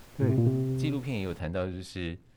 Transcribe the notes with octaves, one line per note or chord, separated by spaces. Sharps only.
A2
C3
A#2
C3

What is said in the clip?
对。纪录片也有谈到，就是